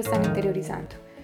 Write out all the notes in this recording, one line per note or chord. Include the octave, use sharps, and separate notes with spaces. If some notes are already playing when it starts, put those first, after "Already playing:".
A2
F2
D#3